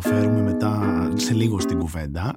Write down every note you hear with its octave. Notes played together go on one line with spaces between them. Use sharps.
B3 D#4 G#4 D#5
B3 D#4 G#4
A#3 C#4 G4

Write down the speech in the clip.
φέρουμε μετά σε λίγο στην κουβέντα.